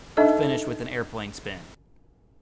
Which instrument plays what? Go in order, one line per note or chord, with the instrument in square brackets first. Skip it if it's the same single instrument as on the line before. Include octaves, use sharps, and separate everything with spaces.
[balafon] D4 D#4 A4 D#5 E5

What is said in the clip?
a finish with an airplane spin.